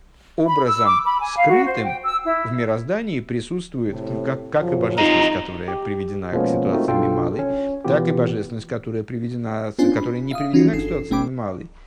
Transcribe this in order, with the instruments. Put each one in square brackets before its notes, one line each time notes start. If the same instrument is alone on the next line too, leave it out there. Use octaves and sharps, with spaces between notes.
[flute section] B5
E6
D6
B5
G#5
F5
F#4
C5
G5
E6
E4
[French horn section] A2 C3
F#2 C#3 F3
[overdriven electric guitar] C4 D#5 [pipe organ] D#4 [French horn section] F4 G4
[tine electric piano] G4
B2 F3 G#3 A#3 B3 C#4
A3 C4 D#4 F4 F#4 A#4
B1 B2 D4 F4 A4 G5
C#4
B2 E3 B3 F4 G4
[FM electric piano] B3 C#4 D4 F4 C5 G#5
B5
E5 F5 D#6
E3 C#4 D#4 F4 F#4
G1 A4 C7
G#1 A3 C#4 G5 B5 D6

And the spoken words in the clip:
образом скрытым в мироздании присутствует, как, как и божественность, которая приведена к ситуации мималой, так и божественность, которая, приведена, которая не приведена к ситуации мималой,